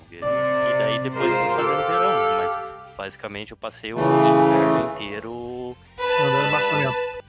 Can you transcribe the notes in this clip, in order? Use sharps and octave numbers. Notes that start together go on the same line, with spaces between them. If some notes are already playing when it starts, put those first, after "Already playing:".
C3 D5
G#3 F4 A#4 C5
G4 A4 F5
C#3 E3 A3
B4 A5